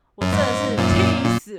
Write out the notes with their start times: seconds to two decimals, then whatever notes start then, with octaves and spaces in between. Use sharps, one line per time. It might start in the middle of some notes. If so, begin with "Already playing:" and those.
0.21 F#2
0.32 G#2
0.78 F#2 A#2
1.24 A#2